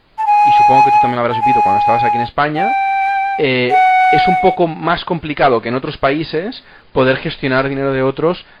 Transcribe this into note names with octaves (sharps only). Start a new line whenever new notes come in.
A5
G#5
A5
G#5
G5
F#5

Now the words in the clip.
y supongo que tú también lo habrás vivido cuando estabas aquí en España, eh, es un poco más complicado que en otros países poder gestionar dinero de otros